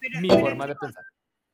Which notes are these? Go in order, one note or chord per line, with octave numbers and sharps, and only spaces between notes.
B2 G3 B3 E4